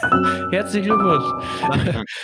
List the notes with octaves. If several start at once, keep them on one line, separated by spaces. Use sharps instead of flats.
F#6
F#2 F#3 C4 E6
D6
E6
D6
A5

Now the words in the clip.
Herzlichen Glückwunsch. Danke,